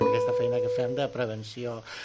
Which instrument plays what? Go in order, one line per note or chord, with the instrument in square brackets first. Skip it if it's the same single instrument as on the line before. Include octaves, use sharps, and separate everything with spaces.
[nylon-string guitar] B4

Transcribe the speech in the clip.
aquesta feina que fem de prevenció